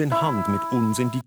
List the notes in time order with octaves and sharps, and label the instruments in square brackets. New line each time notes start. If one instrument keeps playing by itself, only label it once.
[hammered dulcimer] E4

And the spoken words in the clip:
in Hand mit uns in die